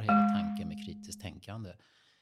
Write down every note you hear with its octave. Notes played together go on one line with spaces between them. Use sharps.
G#3